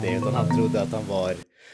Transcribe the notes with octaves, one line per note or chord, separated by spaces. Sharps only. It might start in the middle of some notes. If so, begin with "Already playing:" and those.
Already playing: A2
B3
C#3
E3
B3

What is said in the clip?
det, utan han trodde att han var